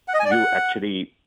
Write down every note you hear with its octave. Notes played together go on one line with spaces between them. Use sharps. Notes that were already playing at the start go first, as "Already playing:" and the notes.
F#5
D#5
G#5
D5
F#5